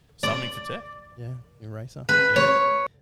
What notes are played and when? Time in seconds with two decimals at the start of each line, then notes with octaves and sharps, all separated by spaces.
0.23 D5
2.09 B4
2.36 C#5